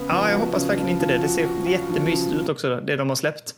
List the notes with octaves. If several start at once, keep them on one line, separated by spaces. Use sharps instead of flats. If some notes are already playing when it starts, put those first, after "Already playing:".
Already playing: C#3 B3
F3
F#4
C#3
F3
F3
F#4
F#4
F#4
F3
C#3